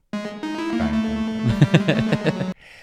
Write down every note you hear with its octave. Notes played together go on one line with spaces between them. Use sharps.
G#3
D#4
E4
A#3
A3
A3
G3
G3
G#3
A3
G#3
F#3